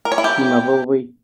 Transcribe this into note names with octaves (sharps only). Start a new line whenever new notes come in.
A#4
C#5
E4
G4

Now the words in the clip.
Nhưng mà vô vi,